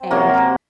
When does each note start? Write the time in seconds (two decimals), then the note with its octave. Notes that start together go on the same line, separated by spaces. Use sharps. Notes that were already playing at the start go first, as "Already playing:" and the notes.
Already playing: C4 C5
0.11 C3 F#3 A#3 A#4